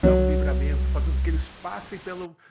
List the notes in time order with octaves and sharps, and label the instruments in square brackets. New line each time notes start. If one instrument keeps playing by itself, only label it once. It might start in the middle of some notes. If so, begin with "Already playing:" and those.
[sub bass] C2 [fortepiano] F#3